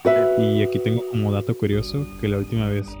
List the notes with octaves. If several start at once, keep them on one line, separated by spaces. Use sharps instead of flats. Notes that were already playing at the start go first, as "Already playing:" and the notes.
F#4 B4 E5